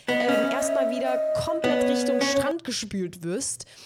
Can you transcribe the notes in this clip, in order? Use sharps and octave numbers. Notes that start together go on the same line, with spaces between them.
B3 D#5
C#4 D#5
E5
D#5
E5
D#5
B3 C#5
D#5
C#5
C#4